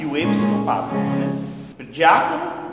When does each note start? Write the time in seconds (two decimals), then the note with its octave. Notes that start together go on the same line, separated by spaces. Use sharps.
0.20 A#2 G#3 C#4
0.88 C#3 F3 G#3 C#4